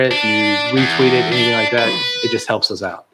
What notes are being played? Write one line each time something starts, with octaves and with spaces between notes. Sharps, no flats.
D4
E2
D4
B4